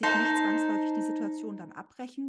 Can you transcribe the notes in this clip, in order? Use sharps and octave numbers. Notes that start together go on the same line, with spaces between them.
D#4 C5 A5